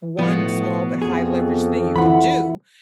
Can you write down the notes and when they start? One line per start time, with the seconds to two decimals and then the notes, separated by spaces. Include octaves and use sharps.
0.19 A2 F3 B3 F#4
1.02 F2 G#4
1.96 E3 E4 F#5 B5